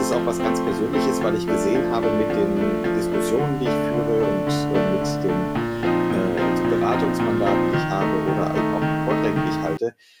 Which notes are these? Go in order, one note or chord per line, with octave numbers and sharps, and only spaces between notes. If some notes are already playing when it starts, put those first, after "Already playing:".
Already playing: F3 A3 C4
F3
A3 C4
F3
A3 C4
F3
A3 D4
F3
A3 D4
F3
A3 D4
F3
A3 D4
D3
A3 D4
D3
A3 D4
D3
A3 D4
D3
A3 D4
A#2
F3 C4 D#4
A#2
F3 C4 D#4
A#2
F3 C4 D#4
A#2
F3 C4 D#4
D#3
A3 D#4
D#3
A3 D#4
D#3
A3 D#4
D#3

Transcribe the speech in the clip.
es auch was ganz Persönliches, weil ich gesehen habe mit den Diskussionen, die ich führe und äh, mit den äh, so Beratungsmandaten, die ich habe oder eben auch den Vorträgen, die ich halte,